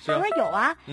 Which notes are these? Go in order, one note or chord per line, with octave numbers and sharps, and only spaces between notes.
D#5
E5